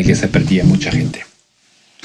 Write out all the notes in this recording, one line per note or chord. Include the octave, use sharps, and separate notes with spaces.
A#2 D3
B2 D#3
D3 F3
B2 D#3